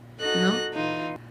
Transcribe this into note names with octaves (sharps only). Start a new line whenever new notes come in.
D#4 F#4 A4 F#6 A#6
E3 D#4 F4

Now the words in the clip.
¿No?